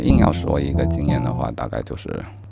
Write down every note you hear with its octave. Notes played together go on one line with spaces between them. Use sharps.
F#1 D#2 E3 G#3
F2
E2
B2 F3